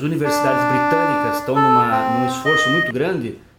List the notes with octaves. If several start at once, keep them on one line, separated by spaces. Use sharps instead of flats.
D4
A4
C4
D#5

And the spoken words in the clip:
universidades britânicas estão numa, num esforço muito grande,